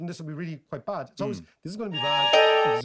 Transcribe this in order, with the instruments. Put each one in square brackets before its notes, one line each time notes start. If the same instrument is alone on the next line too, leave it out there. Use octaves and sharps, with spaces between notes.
[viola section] D5 G#5 A#5 [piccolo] F7
[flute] A4 [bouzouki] D#5 G5